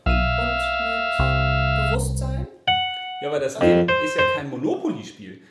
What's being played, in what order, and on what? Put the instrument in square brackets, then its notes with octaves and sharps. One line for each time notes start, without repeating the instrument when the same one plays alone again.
[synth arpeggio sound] B1 D#7 [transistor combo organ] E5 F5
[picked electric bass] C2
[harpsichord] F#5
F2
C5
C5